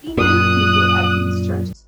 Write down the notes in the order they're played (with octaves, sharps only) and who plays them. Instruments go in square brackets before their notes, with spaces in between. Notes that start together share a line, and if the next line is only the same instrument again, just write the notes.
[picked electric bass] F#2 A#2 [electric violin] D#6 F#6